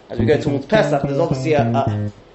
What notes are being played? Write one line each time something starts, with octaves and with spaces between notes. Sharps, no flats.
A2
A#2
B2
D3
C#3
C3
A#2
G#2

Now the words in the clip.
As we go towards Pesach, there's obviously a a,